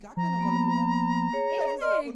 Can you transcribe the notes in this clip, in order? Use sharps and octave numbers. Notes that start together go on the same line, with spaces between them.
F3 A#5
A#3 B3 B5
G#4 C#5
D5 D#5 C6 F6